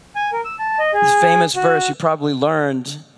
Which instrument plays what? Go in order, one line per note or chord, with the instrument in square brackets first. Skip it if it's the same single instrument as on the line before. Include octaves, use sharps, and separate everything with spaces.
[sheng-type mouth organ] G#5
A#4
E6
A5
D#5
G#4
F#4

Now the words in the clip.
This famous verse you probably learned